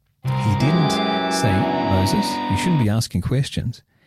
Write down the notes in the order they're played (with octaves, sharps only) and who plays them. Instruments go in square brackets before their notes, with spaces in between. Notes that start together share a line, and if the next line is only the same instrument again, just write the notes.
[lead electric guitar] C2 [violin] C4 A#4
[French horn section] F#2 C#4 [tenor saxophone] E3 [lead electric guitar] G#3 [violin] G4 D6
[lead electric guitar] B3 D4 [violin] A#5 B5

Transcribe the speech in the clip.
he didn't say, Moses, you shouldn't be asking questions.